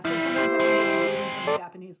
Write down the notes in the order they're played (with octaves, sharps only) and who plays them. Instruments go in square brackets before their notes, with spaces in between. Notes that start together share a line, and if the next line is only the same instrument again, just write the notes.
[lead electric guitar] F3 G3 [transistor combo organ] E4
[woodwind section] G4 C5
[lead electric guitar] G#3 C4
[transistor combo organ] A4 D5